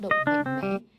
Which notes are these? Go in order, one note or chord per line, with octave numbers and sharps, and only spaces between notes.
D#5
D4
C4
G3